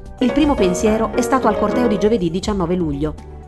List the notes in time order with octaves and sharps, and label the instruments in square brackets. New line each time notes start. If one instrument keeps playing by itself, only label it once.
[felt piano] B4
[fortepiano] C#2 [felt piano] C#5
[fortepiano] B2 A#3 [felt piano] D#5
[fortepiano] C#2
[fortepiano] B2 A#3 [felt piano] A#4
[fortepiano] F#2 [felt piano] G#4
[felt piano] C#5
D#5
[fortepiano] E3 G#3 B3 [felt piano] C#5
[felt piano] C#5
D#5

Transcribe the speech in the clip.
il primo pensiero è stato al corteo di giovedì 19 luglio.